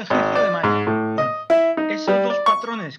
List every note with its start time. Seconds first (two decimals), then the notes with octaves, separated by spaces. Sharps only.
0.10 G#1
0.35 D5
0.63 G#2
0.87 A2
1.18 D#5
1.50 E4
1.77 D#4
2.07 G3
2.30 D5
2.46 C#6